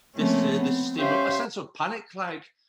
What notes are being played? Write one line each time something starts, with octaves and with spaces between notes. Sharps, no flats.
F3 A3 A#3 C4 C#4
B3 C4
C#4 G4 C5 E5 F5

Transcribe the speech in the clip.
this is it, this is steaming up. A sense of panic, like,